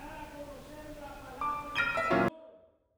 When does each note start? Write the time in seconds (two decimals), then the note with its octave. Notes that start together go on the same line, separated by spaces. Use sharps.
1.41 D6
1.76 F6 A#6 D7 D#7 G7
1.95 E5 E6
2.10 A#2 E3 F#3 C#4 F4